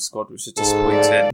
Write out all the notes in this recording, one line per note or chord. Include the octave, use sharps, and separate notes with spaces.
G#2 A4
D5 F5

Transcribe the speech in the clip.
squad which was disappointing,